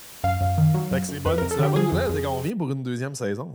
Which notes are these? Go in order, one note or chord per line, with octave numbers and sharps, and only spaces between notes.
F#2 F5
F#2
D#3
F#3
F#2
F#2
F2 B4
F2 A#4
A4
D3 G4
F3 G#4
F2
F2